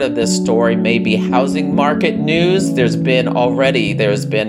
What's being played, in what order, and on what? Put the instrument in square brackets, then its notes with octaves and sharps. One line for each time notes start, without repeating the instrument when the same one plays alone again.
[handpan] D4
F#3
D4
F#3
A3
F#3
C#4
C#4
A3
A3
A3
E3
C#4
E3
E3
C#4
C#4
E3
C#3
C4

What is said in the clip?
of this story may be housing market news. There's been already, there's been